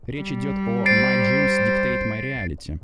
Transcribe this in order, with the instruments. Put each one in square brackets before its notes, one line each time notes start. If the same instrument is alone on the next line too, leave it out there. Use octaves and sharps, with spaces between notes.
[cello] G3
[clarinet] C5 [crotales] A6 C7 D7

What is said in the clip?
Речь идет о «My Dreams Dictate My Reality».